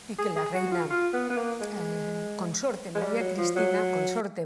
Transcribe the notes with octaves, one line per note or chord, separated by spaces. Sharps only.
G#4
G#4
F#4
F4
F4
B3
B3
A#3
G#3
G#3
G3
F#3
F3
F#3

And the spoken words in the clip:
y que la reina eh, consorte María Cristina, consorte